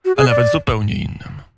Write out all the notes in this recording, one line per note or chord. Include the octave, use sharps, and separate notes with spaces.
F#4
G#4
D5